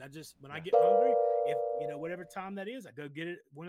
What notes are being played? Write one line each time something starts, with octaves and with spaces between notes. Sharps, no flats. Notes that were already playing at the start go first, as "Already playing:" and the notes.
A#4 B4 D5 F5